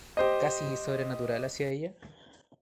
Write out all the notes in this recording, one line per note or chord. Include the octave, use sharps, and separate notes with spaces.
G4 C5 D#5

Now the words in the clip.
casi sobrenatural hacia ella.